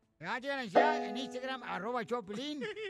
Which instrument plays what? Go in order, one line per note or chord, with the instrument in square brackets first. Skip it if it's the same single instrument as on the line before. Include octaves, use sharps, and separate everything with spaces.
[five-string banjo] B3 G#4 D#5 F5